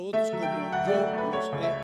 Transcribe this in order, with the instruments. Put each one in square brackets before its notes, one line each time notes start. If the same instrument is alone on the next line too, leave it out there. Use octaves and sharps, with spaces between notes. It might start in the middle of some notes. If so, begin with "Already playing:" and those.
[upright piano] A3 E5
F#3
G5
F#3
D2 F#5
D5
A3
A3 B4
A3 C#5
C#2
E5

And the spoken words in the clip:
otros como yo los he